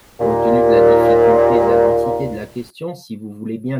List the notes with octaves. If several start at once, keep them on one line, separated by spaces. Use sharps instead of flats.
D#2 A#2